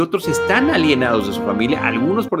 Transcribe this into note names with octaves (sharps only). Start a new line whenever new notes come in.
F2 D#3 A#4
F2 D#3 C4
D#2 D#3 C4
D#2 D#3 A#3
G#2 D#3 C4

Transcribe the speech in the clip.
otros están alienados de su familia, algunos por